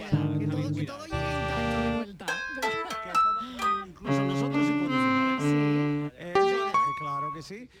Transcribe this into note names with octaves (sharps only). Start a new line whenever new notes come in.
G#2 D3 D#3
D2 B2 D#3 D4 G4
A#3
C5 G#5
E4 A4
A3
E6
G4 D#6
C#3
D4
C4
D3
G4
C#6